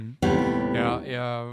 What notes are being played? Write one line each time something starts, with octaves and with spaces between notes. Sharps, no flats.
D#2 A2 C3 G3 B3